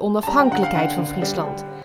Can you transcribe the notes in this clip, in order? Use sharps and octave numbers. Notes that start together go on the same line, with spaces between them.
A5
G3 A#5
G5
D3 F#5
F5
D3 F#5
D3
G3
G3